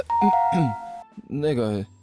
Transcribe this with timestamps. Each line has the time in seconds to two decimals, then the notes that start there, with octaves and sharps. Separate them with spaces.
0.10 A#5
0.21 F#5
0.33 F5